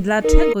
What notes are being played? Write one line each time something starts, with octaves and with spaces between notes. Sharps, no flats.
D#4 A#4